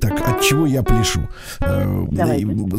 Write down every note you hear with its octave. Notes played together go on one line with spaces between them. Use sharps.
D4
E4
F#4
G4
F#4
C#4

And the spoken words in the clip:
так, от чего я пляшу. Давайте.